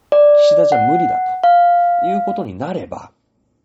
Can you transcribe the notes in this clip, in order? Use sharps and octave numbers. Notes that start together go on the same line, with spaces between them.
D5
F#5
F5